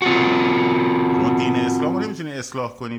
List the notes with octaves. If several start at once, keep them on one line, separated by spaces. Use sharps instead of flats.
C4 F4 F#4